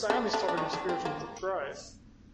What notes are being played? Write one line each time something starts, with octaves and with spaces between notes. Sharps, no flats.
D3 D4
D3 D4
D4
D#3 D#4
D3 D4
C4
A#3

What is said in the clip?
say on this topic of spiritual growth,